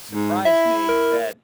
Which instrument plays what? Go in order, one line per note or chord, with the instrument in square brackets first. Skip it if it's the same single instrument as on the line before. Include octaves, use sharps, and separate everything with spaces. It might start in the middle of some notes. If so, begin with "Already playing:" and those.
[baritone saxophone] G#2
[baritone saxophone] E4 [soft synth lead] E5
[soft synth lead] A#4